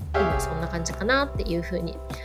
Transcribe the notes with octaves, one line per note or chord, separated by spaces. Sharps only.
G4 G#4 C#5 E5 F5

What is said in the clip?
今そんな感じかなっていうふうに